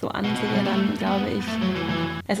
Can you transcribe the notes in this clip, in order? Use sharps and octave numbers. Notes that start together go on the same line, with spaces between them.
B2
B2
B2
G3
A3
B3
A3
F#3
E3
E3